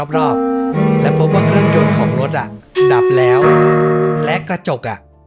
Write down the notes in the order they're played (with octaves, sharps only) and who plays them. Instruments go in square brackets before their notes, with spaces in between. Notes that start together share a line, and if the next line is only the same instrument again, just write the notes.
[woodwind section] A#3 C4
[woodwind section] E2 D#3 [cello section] G3 A3
[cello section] A2 E3 G#3
[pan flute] F#4
[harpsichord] A#2 D#3 F#3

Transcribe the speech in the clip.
รอบๆ และพบว่าเครื่องยนต์ของรถอะดับแล้วและกระจกอะ